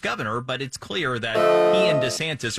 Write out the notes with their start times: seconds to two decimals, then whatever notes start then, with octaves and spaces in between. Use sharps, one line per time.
1.35 D3 F3 A3 D#5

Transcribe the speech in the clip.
governor, but it's clear that he and DeSantis